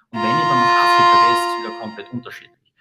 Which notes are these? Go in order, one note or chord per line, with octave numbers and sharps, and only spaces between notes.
F4 A#5